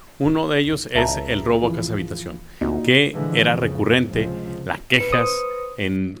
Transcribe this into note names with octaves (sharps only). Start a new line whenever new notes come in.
C#2 E5 A5 A#5
E3 F3
D2 A#2 D#4 F#4
A#2 D3 E3 F3 G#3
F2 C#3
C#2 C3 F3 G#3
B4 C#7
C5 D#6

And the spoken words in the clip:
Uno de ellos es el robo a casa habitación, que era recurrente, las quejas en